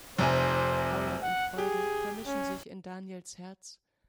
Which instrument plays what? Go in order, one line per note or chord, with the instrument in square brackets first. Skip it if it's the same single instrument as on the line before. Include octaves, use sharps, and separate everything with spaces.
[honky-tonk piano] F1 C3 G#5 [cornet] C5
[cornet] F#5
[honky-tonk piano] G4 [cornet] G#4
[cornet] C#4